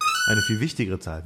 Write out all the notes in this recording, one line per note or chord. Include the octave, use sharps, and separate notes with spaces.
D#6
E6
F#6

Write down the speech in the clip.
eine viel wichtigere Zahl.